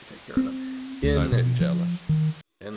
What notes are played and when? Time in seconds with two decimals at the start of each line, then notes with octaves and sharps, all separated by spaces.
0.37 C4
1.03 D2
1.32 B2
1.60 F3
2.09 D#3